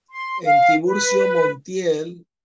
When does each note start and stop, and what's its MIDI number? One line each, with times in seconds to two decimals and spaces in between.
0.11 0.38 84
0.44 0.75 77
0.86 1.51 71